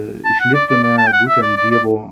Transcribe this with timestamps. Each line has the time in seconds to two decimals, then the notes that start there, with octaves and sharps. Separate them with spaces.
0.25 A5
0.40 F#5
0.54 D5
0.69 D5
0.83 D5
0.98 A5
1.07 G5
1.13 F#5
1.28 E5
1.42 D5
1.57 D5
1.71 D5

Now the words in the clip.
išliktume būtent Dievo